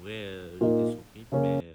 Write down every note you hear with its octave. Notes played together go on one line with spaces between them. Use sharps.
A#2 A#3 D#4
C#3 A#3 C#4